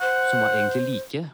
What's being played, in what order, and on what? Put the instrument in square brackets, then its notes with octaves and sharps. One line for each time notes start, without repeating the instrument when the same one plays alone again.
[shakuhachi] C5 [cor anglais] F#5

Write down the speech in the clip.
som var egentlig like.